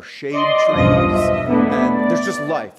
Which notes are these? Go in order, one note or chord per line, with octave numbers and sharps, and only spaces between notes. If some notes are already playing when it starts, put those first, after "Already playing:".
D5 D#5 C6
B1 E2 G2 F3 D#5 D#6
D#5 E5
A3 B3 D4 E4 A4
D5